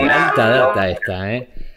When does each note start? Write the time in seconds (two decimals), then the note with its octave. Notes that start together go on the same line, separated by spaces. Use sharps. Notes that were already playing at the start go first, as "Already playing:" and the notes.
0.05 E4
0.13 G4
0.22 F#4
0.30 G#4
0.39 G#3